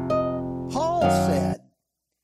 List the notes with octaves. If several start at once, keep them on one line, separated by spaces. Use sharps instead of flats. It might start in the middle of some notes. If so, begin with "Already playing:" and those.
Already playing: F2 C3
D#5
F#2 D#3 F#3 F5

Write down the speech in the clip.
Paul said,